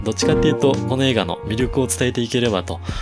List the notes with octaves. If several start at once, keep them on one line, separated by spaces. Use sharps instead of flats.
A#2 G3 A#3 C4 F4 A#4
A#2 G3 D4